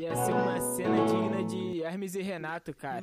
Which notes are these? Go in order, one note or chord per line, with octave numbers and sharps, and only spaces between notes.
B2 F#3 C#4
B3
A3
G#3 B3
A2 F#3 A3
A3 C#4
A3
A3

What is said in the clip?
Ia ser É bem- uma cena digna de Hermes e Renato, cara.